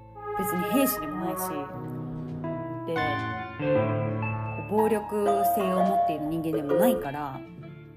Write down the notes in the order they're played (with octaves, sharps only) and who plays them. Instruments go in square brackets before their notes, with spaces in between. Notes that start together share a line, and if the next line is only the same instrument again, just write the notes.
[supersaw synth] G#4
D#5
F#3
[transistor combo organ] B2 D#3
[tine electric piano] E4
[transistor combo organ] A2 C#4 [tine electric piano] F#5 C6 A6
[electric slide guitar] D3 C5
[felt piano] A2 [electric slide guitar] E4
[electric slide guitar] A5
[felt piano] G#5 A#5
[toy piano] E4 C#5 F5 G#5 D#6
G4 E5 C#6
D5 D#5 F5 G#5
A4 C#5
F4 A4 C5 D6